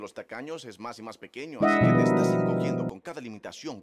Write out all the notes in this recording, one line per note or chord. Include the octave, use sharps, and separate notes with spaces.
G#3 D4 E4 D#5 E5 F#5
B2 D#3 F3 G3 E4 D#5
A#4 B4